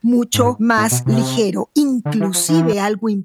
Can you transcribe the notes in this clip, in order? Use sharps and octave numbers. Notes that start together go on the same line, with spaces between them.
G#2
A2
B2
C3
D3
E3
F3
E3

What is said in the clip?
mucho más ligero. Inclusive algo importante,